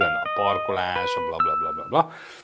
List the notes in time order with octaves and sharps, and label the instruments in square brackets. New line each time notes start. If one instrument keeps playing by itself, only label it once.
[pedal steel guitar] F5
D#5
B4
E6